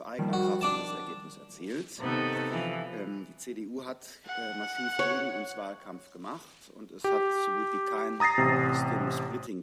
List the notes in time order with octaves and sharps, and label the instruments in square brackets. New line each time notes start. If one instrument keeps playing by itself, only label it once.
[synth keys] D#3 F3 G3
[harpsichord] F#4
D4 D5 A5
[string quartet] C3 D#3 B3 D#4 A4
E3 F3
[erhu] F#5
[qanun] C#5
[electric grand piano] G4
A#5 D#6 A6 A#6 C7
A1 C3